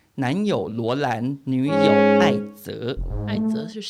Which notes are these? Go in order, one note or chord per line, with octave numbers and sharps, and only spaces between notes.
G#2 C#4
F1
G#2
A3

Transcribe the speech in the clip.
“男友罗兰，女友艾泽”。艾泽是谁？